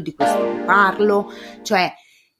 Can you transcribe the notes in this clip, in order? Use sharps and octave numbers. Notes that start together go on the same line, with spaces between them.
G#3 A#3 D4 F4 G4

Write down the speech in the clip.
di questo non parlo, cioè